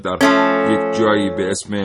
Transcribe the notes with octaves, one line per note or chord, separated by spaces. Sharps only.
F3 A3 C#4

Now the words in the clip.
در یک جایی به اسم